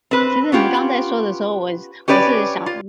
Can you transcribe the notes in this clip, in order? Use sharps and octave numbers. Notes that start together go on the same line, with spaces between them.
C4 B4
B3 C#4 F4 G4
C#4 G4 B4 C#5 D5
F4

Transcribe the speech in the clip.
其实你们刚刚在说的时候，我我是想